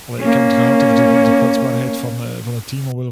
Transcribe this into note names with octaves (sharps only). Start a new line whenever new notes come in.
A#3 C#4